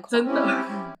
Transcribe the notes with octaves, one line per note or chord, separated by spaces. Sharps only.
C4 C#4 E4 G4